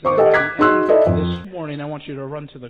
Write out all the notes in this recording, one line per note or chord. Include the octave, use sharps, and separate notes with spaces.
C5 C#6 D6
G4 A4 D#5 F#5 G5
D6 F#6 G#6 B6
D#4 F#4 G#4 C6 E6 F#6
E4 A4 D5 D#5
F2